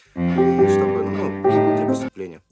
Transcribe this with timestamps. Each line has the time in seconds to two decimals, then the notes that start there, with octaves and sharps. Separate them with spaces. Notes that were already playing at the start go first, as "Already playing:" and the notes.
0.16 F2
0.38 G4
0.59 G2 G4
1.02 G2
1.44 A2 G4
1.55 D#4
1.66 D#4
1.88 C4